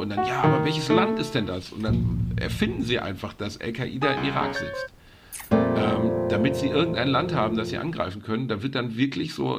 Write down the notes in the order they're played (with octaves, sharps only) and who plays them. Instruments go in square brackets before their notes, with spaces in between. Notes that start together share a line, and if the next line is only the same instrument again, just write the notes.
[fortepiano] F#4
D#3
A3
[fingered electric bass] D1 G#1 A#2 F3
[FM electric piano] G#4 [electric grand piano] G#5 D#6
[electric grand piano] C2
[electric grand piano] B1 [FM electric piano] C#4 G#4 A#5
[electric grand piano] C#5 G6 [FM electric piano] A6
[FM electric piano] C5
[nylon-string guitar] F2 A#2 F3 G3 A3 D5